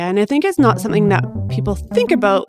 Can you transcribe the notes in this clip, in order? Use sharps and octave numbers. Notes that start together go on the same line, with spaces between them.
B2
F#3
E3
B2
A3
G2
C3
D2
G#3
B3
C4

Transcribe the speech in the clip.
And I think it's not something that people think about